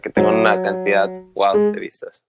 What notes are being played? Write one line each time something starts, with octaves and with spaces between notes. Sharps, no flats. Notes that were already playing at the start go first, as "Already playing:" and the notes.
F#3
G#3